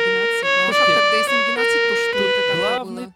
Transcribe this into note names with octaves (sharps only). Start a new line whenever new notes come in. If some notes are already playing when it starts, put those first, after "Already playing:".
Already playing: A#4
C#5
D5
C#5
A#4
B4